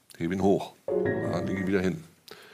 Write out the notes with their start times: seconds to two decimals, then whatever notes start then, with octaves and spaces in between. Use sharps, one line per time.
0.88 F#3 F4 F#4 G#4 C#5
1.05 A1 C3 F#4 G#6 A#6
1.23 G#1 D5
1.41 G2
1.57 A#6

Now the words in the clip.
hebe ihn hoch, ja, lege ihn wieder hin.